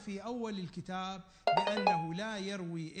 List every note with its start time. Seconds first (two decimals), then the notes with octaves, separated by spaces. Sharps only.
1.47 F5
1.57 A#5
1.67 D#5
1.77 B4
1.87 G#5